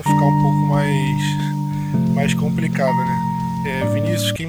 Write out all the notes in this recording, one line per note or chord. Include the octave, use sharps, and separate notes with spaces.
D3 G3 D4 A#5
C3 F3 A3
A#5
A2 G3 A#3 D4 D5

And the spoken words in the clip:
a ficar um pouco mais, mais complicada, né? É, Vinícius, quem